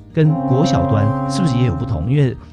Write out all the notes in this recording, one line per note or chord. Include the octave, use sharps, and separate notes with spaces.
C#3 C4